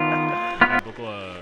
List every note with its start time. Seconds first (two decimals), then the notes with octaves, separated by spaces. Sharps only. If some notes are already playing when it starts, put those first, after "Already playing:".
Already playing: D#3 B3 F4
0.61 B3 F4